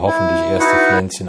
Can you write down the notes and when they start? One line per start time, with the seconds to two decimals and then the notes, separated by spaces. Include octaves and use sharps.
0.07 E4
0.60 D#4 E4 F#4 B4 F#5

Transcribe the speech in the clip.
hoffentlich erste Pflänzchen